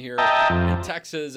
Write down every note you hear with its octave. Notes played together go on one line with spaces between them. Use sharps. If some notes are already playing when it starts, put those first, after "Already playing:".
D#5 E5 G5 A5 A#5
F2